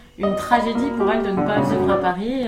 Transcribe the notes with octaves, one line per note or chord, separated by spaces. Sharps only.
D#5
B5
A#3
G4
D3
C#3
F#2
D5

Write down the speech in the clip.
une tragédie pour elle de ne pas vivre à Paris.